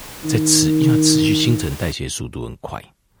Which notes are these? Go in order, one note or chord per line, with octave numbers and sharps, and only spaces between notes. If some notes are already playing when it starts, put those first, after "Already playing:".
D#3